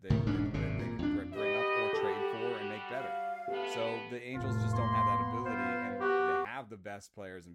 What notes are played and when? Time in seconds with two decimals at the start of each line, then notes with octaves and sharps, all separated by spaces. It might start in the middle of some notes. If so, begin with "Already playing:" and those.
0.10 C2 A2 D#3
0.26 E1 G#2 C#4 D4
0.54 G#1 F#2 C3
0.79 A#2
0.99 F2 D4
1.33 B2 G4 B4 D#5
1.93 G3 F#4 A4
2.93 F5
3.48 G2 A3 B3 G4
4.35 F1 A2 F4
4.73 A#3 C6
5.12 B3
5.45 F4 C5
6.01 F#4 G4